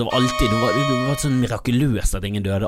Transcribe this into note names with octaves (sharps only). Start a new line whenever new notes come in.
D#5 C#6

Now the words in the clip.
Det var alltid Det var, var sånn mirakuløst at ingen døde.